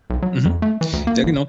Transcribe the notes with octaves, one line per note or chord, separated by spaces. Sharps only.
B1
F#3
F2
A3
E3
D2
A#3
G1